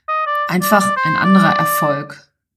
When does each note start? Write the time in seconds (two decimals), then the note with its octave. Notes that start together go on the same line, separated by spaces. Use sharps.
0.09 D#5
0.26 D5
0.62 D5
0.80 D5
0.96 C5
1.24 D5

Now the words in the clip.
einfach ein anderer Erfolg